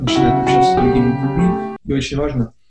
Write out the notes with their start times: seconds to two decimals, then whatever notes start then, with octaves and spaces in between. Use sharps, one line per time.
0.07 E4
0.16 C#3 F#4
0.32 C#3
0.47 C#3 F#4
0.61 F#3
0.77 A3 G4
0.93 C#3
1.08 C#3
1.23 C#3
1.39 A3
1.53 A3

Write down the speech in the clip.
начинает общаться с другими детьми, и очень важно,